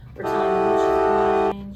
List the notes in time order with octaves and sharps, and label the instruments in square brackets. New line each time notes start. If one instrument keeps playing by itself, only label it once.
[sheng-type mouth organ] E4 F#4 G4 A4 D#5